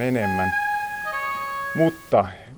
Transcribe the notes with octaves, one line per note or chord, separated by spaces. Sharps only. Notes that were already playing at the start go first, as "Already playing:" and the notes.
G#5
G#5
D#5
C#5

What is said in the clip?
enemmän. Mutta